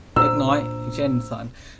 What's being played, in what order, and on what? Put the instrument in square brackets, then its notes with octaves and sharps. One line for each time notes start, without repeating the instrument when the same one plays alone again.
[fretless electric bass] A#2 D4 [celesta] C5 A#5 [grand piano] E6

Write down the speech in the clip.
เล็กน้อย อย่างเช่นสาร